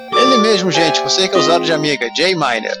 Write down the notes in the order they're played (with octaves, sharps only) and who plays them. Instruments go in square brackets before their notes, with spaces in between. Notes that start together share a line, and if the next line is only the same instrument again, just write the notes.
[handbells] F#4 A4 D5 [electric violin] D6
[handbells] G4 C5 E5 G5 [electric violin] G#5
[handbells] C4 F4 G#4 [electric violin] D#5